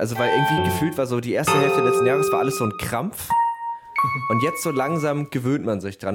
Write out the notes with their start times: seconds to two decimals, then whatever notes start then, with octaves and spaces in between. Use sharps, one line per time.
0.15 A3 G5
0.57 F#2 F3 F#3
1.47 F3 F#3 G4 A4 D#6
3.30 A#5
3.96 C#6 C#7